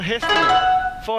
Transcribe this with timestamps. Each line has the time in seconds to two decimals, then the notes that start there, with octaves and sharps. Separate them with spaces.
0.22 E4
0.29 G#4
0.36 E4
0.42 E5
0.49 F#5